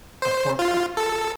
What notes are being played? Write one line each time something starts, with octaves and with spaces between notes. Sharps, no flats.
C5
F4
A4